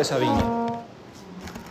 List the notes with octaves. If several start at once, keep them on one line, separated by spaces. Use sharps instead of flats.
D#4
C#4
A#3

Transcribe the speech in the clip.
esa viña.